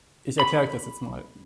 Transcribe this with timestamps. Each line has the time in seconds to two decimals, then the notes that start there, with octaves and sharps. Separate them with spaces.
0.40 B5